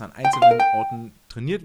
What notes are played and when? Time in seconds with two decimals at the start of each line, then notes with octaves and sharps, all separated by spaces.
0.25 G5
0.33 C6
0.42 F5
0.51 A#4
0.60 G5